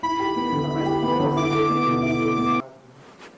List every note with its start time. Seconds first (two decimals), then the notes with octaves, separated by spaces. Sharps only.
0.03 E4 B5
0.19 G4
0.36 B3
0.52 D3
0.70 E4
0.86 G4
1.03 B3
1.20 D3
1.36 E4 D6
1.53 A4
1.70 B3
1.87 B2
2.03 E4
2.20 A4
2.37 B3